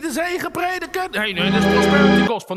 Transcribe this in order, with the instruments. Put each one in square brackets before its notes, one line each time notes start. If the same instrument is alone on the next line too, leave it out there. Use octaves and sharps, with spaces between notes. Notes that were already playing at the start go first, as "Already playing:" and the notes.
[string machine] E2 G3 G#4 G5 G#5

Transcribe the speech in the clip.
de zegen prediken. Nee, nee, dat is prosperity gospel.